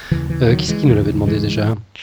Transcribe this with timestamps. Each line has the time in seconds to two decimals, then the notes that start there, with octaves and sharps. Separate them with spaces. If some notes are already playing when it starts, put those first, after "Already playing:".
0.11 D#2 C#3 E3
0.30 E3
0.49 D#3 F#3
0.68 E3 G#3
0.88 D#2 C#3 E3
1.26 E3 G#3